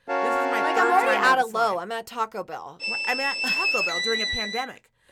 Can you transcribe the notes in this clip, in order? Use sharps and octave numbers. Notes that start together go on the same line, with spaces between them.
C#4 F#4 A#4 C#5 F5 A5
E7
B6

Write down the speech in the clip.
This is my Like third I'm already out of low. I'm at Taco Bell. I'm at Taco Bell during a pandemic.